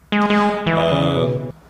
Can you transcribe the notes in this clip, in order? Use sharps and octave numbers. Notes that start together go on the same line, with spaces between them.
G#3
G#3
E3
C#3
B2